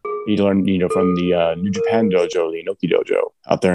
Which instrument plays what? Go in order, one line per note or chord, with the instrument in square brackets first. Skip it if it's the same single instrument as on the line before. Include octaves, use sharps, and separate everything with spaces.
[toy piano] G#4
A4
A#4